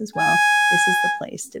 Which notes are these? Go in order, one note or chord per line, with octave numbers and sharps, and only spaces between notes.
G#5